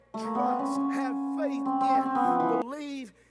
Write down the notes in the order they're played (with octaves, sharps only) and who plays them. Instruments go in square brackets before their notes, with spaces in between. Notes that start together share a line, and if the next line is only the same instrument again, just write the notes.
[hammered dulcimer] A3
A#3
B3
C4
C#4
C#4
C4
C4
C4
C4
B3
F3
E3